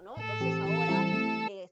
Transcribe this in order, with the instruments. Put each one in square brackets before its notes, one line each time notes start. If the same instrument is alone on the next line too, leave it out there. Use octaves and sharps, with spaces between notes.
[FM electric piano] A2 [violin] A4
[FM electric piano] E3 C4 G4
[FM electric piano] E3 [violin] A4
[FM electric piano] G3 C4 E4
[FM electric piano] A3 [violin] A4